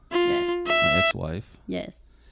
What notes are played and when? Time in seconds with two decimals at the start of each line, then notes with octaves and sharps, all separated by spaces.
0.11 F4
0.67 E5